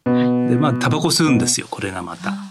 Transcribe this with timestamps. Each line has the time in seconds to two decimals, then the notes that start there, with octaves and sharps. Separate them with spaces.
0.06 B2
1.27 B2